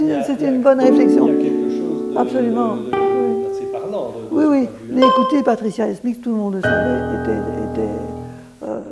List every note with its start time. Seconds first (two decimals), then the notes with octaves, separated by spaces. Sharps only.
0.81 A#3 C4 D4 F#4 A4
2.93 G4
5.02 C5
6.63 E1 D#5 F#6 G6